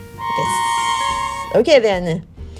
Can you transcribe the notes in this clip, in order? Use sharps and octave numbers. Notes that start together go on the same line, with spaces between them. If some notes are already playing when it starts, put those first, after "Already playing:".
A#5 C6 C#6